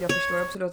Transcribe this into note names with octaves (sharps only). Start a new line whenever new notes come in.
C#5